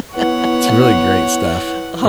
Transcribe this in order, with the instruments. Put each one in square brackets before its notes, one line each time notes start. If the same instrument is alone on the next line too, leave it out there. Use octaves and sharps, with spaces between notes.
[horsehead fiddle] B3 [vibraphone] E4 B4 [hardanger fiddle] C#5 [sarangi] F#5